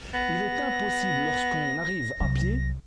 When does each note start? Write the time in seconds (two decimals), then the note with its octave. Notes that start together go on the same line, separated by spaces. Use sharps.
0.14 B3 A#6
2.20 C2 F#3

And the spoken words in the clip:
Il est impossible lorsqu'on arrive à pied